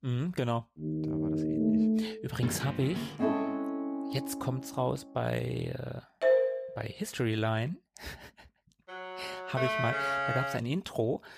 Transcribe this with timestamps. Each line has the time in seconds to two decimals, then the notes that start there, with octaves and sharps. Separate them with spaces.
0.77 D#2
1.57 A3
2.42 F#2 A#2 D#3 F3
2.60 G2 A#2 F3
2.80 A#1 A#2
2.94 G1 C#3 A#3
3.19 G#3 C4 C#4 E4 A4
6.22 A#4 C5 E5
8.88 F#3
9.56 A3
9.92 C#3